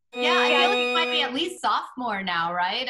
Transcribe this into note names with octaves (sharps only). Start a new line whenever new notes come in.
B3 D#6